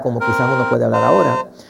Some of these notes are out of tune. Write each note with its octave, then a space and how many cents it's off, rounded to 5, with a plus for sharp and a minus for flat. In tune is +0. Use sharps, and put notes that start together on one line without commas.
C4 +0 A#4 +5
C5 -25 A#5 -45